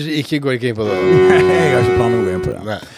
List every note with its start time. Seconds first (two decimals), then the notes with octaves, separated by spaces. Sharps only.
0.85 F#2 F#4